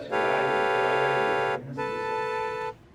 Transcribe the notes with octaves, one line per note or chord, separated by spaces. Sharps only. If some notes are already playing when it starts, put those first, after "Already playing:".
G4 A4 B4 C#5 F5
A4 B4 A5